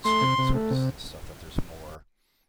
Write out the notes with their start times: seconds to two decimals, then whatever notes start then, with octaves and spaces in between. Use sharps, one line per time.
0.04 A3 C6
0.21 C3
0.38 C3
0.54 A3
0.71 C3